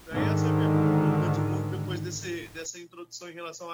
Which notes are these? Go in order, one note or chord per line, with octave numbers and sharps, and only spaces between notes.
G#2 D3 D#3